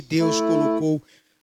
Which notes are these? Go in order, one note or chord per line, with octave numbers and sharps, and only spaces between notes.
A3 E4